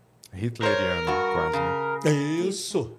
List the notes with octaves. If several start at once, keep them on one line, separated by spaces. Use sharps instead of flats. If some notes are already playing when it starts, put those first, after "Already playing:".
A#4 C5 C#5
G2 F#4
C#3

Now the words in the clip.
hitleriana, quase, né? Isso.